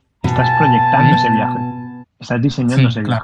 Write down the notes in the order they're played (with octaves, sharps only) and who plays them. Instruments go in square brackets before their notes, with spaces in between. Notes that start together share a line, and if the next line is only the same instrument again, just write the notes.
[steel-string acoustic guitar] B2 [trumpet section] G#5 A5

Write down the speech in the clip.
estás proyectando ese viaje. Estás diseñando Sí, ese claro.